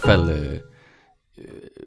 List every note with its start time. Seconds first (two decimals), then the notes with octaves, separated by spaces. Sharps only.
0.02 E2 B2 D3 G#4 B4 F6